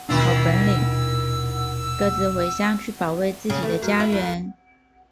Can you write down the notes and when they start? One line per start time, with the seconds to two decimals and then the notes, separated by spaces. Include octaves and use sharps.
0.09 D#1 B2 D#3 D4 E4 F4 E6
3.50 C#3
3.63 A3
3.82 F#2
4.00 E4
4.12 F2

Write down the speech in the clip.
好本领，各自回乡去保卫自己的家园。